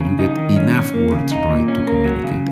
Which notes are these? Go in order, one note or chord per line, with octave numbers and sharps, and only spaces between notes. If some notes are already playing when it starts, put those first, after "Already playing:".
C#3
D#4
D#3
C#4
C#4
A#3
C#3
D#4
A#2
C#4
A#3
F#3
C#3